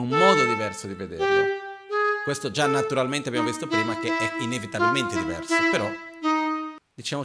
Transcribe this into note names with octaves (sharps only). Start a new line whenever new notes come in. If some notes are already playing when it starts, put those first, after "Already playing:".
A4
G4
G#4
A4
D#4
E4
E4
F4
E4
E4
D#4